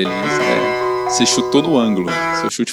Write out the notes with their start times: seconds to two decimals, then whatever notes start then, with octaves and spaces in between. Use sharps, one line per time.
0.05 B2 A4
0.22 D3
0.30 F#4
0.39 B2
0.55 B2 F#4
0.81 F#4
1.07 F#5
1.32 F#4
1.57 A4
1.83 A4
2.07 E3 B4
2.33 B4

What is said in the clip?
ele: é, Você chutou no ângulo, seu chute